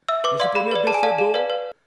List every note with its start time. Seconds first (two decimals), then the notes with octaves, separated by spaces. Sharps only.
0.09 E5 E6
0.24 B4 D6
0.40 D5 F5 C6
0.55 G#4 B5
0.71 B4 D5
0.87 G#4 A5
0.94 G#5
1.03 D5 F5 A5
1.18 G#4
1.34 B4 D5 F5
1.50 B4